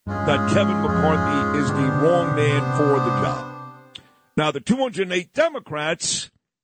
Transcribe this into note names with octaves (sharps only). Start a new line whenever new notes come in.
G2 G#3 C#4 F4 G#4
G#2
G#2
F2 G#3 C#4 F4 G#4
G#2
G#2
D3 B3 D4 G4 C5
C#3
C#3
C3
B2
C3 B3 D4 G4 C5